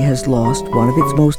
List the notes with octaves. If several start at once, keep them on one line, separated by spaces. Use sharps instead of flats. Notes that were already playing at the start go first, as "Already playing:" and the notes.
Already playing: G3 E5
G3
G3 A#5
G3 B5
C#3 C#6